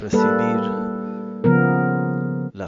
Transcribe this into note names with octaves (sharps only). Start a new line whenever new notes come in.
G3 A#3 A4 B4
C#3 F3 B3 A#4